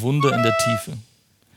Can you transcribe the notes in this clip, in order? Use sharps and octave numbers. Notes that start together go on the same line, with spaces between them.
C#6
D6
F5
E5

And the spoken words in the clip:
Wunder in der Tiefe.